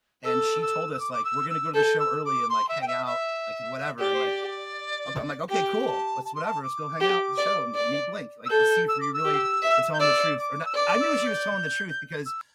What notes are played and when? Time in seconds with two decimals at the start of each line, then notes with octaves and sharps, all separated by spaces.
0.25 A4 E6
0.62 E6
0.93 E6
0.99 D6
1.13 D6
1.24 E6
1.50 E6
1.74 A4 G6
1.99 E6
2.25 D6
2.49 C6
2.68 E5
2.81 G5
2.87 E5
3.06 E5
4.00 G4 D5
4.13 C5
4.26 D5
5.50 G4 G5
5.81 G5
5.87 A5
6.25 A5
6.35 C6
6.44 A5
6.63 D6
7.00 G4
7.38 D5
7.75 D5
8.46 E6
8.50 A4 G6
8.88 E6
9.00 D6
9.14 E6
9.25 G4
9.62 E5
9.93 G6
10.00 D5 E6
10.38 D6
10.65 E6
10.75 D5 D6
11.00 E6
11.25 G6
12.26 E6